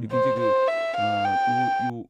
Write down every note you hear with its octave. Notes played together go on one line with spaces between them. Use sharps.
C5
C5
E5
F5
G5